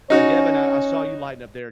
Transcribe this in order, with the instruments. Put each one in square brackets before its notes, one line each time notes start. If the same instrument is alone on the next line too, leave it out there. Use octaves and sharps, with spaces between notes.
[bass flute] C#4 [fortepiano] D#4 F#4 [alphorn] C#5